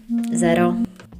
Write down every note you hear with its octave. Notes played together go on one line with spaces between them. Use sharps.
A#3